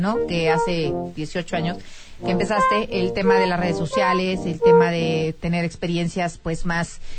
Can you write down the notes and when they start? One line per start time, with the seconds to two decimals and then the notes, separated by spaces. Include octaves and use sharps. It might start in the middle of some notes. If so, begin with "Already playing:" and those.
0.13 D#2 D#3 A#3 A#4
0.47 A#4
0.82 F2 C3 F3
1.52 G2 G3 A#3
2.20 A#2 F3 A#3
2.56 C5
2.90 A#2 A#3
3.25 A#4
3.58 G2 D#3 G3
3.93 C5
4.29 G2 D#3 A#3
4.62 A#4
4.97 G2 F3 A#3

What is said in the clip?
¿no? Que hace 18 años que empezaste el tema de las redes sociales, el tema de tener experiencias pues más